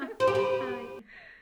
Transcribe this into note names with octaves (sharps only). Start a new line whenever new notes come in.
C5
G4
B4